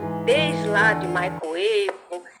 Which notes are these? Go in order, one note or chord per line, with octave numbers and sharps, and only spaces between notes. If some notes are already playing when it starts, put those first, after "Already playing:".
Already playing: G#2 E3 G#4
G#2 E3
E2 D3 A4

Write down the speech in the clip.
Desde lá de Michael Avon,